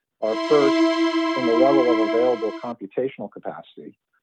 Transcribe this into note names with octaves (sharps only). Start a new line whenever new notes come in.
E4 C6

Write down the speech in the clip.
are first in the level of available computational capacity.